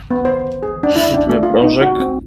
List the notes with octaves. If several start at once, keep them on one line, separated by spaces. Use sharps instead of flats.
B3
C5
G#4
D4
E4
D4
A3
F4
D#4
F#4
C4